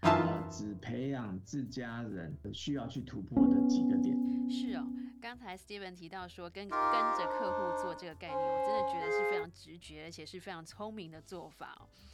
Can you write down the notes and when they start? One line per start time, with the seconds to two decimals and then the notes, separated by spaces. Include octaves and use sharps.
0.03 F#2 E3 D#4 F4 E5 A5
3.37 B3 C#4
6.71 D#4 F4 G4 A#4
7.16 D4 D#4 C5
8.28 C#4 C5
9.01 G#4 C5 F5